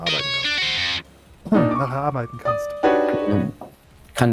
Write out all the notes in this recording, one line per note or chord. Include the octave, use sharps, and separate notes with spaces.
A#4 D#5
C#5
D4
F#4 C5
F2
A#2 D4 D#4
C#6 D6
D5 D#6
D4 D#4 F#4 G4 B4 C#5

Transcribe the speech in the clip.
arbeiten kannst. nachher arbeiten kannst. Kann